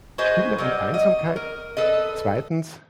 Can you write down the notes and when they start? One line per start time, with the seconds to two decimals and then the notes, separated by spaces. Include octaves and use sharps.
0.18 F#4 G#4 B4 C5 D#5
0.58 F#3 G3 D#5
0.94 D#5
1.36 A#4
1.77 A4 B4 D#5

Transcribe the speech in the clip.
Stille und Einsamkeit, zweitens